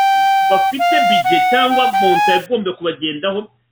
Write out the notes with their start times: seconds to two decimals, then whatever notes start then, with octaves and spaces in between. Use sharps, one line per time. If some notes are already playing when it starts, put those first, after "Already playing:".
Already playing: G5
0.79 F5
1.25 F#5
1.70 G5
1.93 G5
2.16 G#5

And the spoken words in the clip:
bafite bije cyangwa monta yagombye kubagendaho